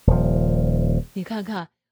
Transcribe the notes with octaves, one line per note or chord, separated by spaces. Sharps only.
D#1 F3